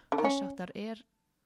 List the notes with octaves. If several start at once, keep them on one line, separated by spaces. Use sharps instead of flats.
D3
D#3
C#4